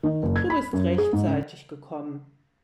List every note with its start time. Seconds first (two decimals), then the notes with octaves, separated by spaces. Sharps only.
0.03 D#3
0.23 F#1
0.36 G#6
0.50 B5
0.73 F#2
0.98 G#4
1.13 G#2
1.27 C#3